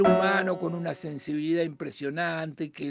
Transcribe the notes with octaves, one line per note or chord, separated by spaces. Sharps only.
F#3 E5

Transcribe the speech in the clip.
humano con una sensibilidad impresionante que